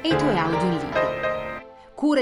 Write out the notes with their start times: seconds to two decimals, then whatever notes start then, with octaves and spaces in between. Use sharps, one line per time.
0.10 D2 D3 G#4 C5
0.53 A#4 D5
0.95 C5 D#5
1.23 C5 D#5